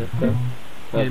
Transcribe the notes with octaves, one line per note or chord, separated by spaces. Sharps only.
A#2
E3
A#3
G#2
B2